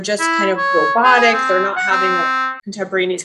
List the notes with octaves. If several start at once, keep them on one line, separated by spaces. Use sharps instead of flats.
E4
C#5
G#4
C4
F#5
C4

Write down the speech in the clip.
just kind of robotic. They're not having a contemporaneous